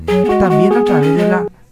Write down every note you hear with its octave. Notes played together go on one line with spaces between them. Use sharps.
F#3 G#4
B3
G#3 F#4
B3
G#3 F#4
B3 G#4
B3
C#4
G#3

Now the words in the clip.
También a través de la